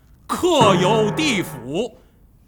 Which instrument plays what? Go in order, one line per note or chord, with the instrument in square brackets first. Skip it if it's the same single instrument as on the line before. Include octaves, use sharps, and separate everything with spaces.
[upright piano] D#1 D#3 C#6 [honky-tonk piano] D#2 F#3 G#3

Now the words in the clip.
客游地府，